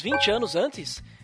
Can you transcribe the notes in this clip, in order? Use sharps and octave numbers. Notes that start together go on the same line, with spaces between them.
C#5 G#5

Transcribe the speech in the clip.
20 anos antes?